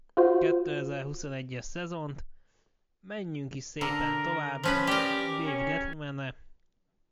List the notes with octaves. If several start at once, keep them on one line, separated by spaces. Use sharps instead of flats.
F4 F#4 C5
D3 A#4
F3 C#4 B4
G4 A#4 D5
C#4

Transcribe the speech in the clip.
2021-es szezont, menjünk is szépen tovább Dave gettleman